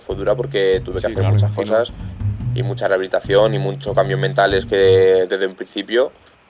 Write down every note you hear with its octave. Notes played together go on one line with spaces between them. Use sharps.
C#3
B2
A#2
G#2
E2
F#2
G#2
B2
C#3
C#3
A#2
G#2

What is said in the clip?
Fue dura porque tuve que Sí, hacer claro, muchas cosas y mucha rehabilitación y muchos cambios mentales que desde un principio,